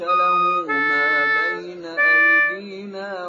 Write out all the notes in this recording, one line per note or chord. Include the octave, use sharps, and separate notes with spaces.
D#6
A4
D5